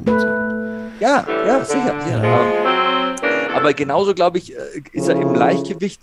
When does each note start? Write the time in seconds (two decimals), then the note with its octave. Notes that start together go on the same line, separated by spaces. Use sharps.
0.06 A3 B4
1.27 A2 D3 E3 G3 A3
1.69 D3
2.21 F3 G#3
2.64 F#3 C4
3.22 C#3 E3 A#3 D4
3.49 E2 C#3 A4
4.98 C#3 F3 E4 A4